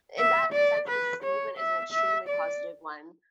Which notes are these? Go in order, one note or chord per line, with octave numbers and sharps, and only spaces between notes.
E5
D5
B4
C#5
E5
E5
D5